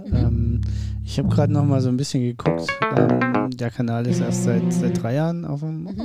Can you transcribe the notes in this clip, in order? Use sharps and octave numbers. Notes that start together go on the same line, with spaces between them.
C#2 G#2 E3
A2 E3 F#3 G#3
E2
C#5
A3
G#1
B1
C4
G#2
B2 F3 F#3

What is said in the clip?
Mhm. Ähm, ich habe gerade noch mal so ein bisschen geguckt. Ähm, der Kanal ist erst seit, seit drei Jahren auf, dem, Mhm.